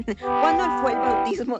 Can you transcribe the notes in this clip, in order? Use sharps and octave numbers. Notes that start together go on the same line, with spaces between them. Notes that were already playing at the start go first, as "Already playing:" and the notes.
B3 G4
B3
G4
G3 B3 E4 G4